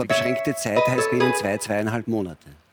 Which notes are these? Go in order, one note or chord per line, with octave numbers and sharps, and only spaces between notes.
C#5 E5
B4 D#5
A4 C#5
G#4 B4